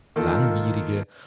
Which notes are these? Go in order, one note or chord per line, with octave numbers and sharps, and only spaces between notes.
D#3 A#3 F4 A4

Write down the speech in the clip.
langwierige